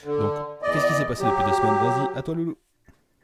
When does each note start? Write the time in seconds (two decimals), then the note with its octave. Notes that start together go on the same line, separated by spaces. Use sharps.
0.04 D3
0.62 E2 D5 D#5
1.19 F#3 G4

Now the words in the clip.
Donc qu'est-ce qui s'est passé depuis deux semaines? Vas-y, à toi Loulou.